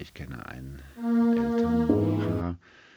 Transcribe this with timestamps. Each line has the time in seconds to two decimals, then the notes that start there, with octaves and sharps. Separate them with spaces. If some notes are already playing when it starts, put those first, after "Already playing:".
0.95 A#3
1.89 G#2 E3